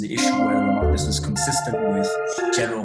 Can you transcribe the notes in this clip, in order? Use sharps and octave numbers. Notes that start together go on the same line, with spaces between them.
C4 D4 F5 C6
D#2 F#4 A4
D3
F5 A5
A4 D#5 F5
F4 F#4 F5 G#5 A5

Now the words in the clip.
the issue whether or not this is consistent with general